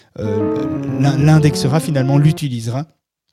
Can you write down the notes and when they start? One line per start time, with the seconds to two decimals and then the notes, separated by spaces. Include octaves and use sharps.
0.25 A3
0.40 D#4
0.56 C#3
0.72 C#3
0.88 C3
1.04 D#3
1.20 F2
1.35 A3
1.52 F#3
1.68 C4
1.83 C#3
1.99 F4
2.14 F3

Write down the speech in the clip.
euh, l'in- l'indexera finalement, l'utilisera